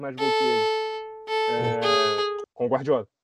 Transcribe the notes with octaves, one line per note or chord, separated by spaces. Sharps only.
A4
A4
G#4